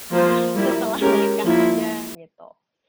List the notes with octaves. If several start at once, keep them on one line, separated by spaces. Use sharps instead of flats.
F3 A#3 F4 C5
G3 A#3 E4
G#3 C#4 G4 A#4
F3 A#3 E4